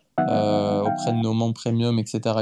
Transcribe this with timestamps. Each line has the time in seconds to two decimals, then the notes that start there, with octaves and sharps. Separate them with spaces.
0.18 D#3 F#3 B3 D#4 E5 F#5
0.85 F5 G5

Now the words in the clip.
auprès de nos membres premium, etc.